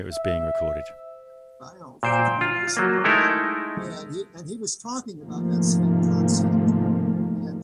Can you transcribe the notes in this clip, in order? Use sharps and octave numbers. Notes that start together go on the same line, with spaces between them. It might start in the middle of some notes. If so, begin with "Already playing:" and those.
E5
A#2 C5 G5
F4
F#3 A#3
G#3 A3 D#4 E4 A4 A#4
G#2 C3 D#3 F3 A3 A#3